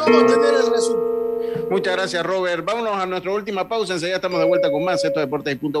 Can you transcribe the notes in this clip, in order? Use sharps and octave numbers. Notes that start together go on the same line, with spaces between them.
B3 A4 A#4
C#5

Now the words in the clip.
Ahí vamos a tener el resumen. Muchas gracias, Robert. Vámonos a nuestra última pausa. Enseguida estamos de vuelta con más. Esto es Deportes y Punto.